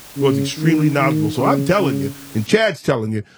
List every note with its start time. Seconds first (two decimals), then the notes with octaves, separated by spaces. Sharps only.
0.16 C#3
0.58 D#3
0.98 D#3
1.39 C#3
1.79 C#3